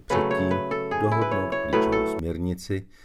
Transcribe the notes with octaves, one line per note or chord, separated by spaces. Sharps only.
C#3 F#3 A3 B4
C#5
B4
A4
G#4
E4
B4
C#5
C#5
A2 F#3 A3 B4
A4